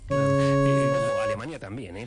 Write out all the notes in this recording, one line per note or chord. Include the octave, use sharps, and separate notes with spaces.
C#3 C#5